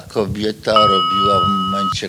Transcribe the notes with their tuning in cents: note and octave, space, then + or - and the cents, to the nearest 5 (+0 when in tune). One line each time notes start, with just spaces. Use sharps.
D#6 +40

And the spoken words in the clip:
kobieta robiła w momencie